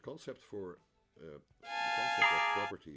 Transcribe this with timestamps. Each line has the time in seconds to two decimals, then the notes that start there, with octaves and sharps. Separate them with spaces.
1.67 F5 G#5 A5
2.22 G#4 A#5 D6